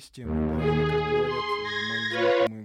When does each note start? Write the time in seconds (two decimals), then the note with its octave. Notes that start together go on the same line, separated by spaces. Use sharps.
0.23 D#2
0.57 G#4
1.25 C6
1.62 G#6 A#6
2.09 F4 B4 C#5